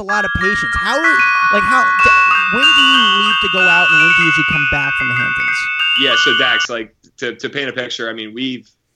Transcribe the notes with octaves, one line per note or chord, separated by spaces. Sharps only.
D6 F6 G#6
D6 F6 A#6
D6 F6
C#6 F#6 B6
D#7
C#6 F#6
C#6 F#6
C#6 F#6 E7
D#6 G6
D#6 G6 F7
F#7
D#6 G6 G7
D#6 G6 F7
D#6 F#6 E7
D#6 F#6 E7
D7
C#7
D#6 F#6 C7
D#6 F#6 D#7
D#6 G6
C7
D#6 G6 C7
C#7
D#6 G6 C7
E7
D#6 G6 F7
F#7
D6 F#6 G7
F#7
D6 F#6